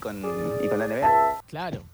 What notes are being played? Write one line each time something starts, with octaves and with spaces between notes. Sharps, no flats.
G#4 D5
C#2 E5 A5